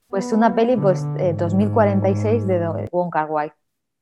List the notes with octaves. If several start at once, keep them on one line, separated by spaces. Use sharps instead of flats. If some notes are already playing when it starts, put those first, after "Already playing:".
B3
D3
G#2